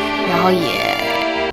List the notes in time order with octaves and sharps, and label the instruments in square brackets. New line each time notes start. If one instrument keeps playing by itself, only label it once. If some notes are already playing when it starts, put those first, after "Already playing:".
Already playing: [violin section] A3 D4 G4
C#5 E5
D5 F5
A#3 E4 G4